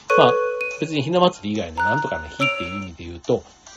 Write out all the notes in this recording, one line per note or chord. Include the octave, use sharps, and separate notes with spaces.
A4 B4 C#5 C#6 F#6 D#7
D#7
A#5 F#6
C#5 E6 D7 F7